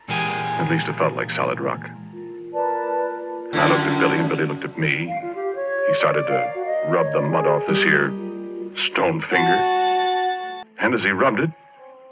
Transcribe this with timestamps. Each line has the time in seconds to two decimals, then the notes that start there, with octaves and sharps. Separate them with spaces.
0.08 A#2 E3 G#3 A#3 G4 G#4
2.53 A#4 B4 D5 A5
3.53 F#2 D3
5.08 F5
5.22 F4
5.35 G4
5.55 C#5
5.99 D5
6.13 D5
6.30 F5
6.55 F#4
6.66 D#5
6.97 C#5
7.13 D5
7.30 G#4
7.68 G3 G4 D#5
9.32 F#4 A5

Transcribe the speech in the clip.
At least it felt like solid rock. And I looked at Billy, and Billy looked at me. He started to rub the mud off this here stone finger. And as he rubbed it,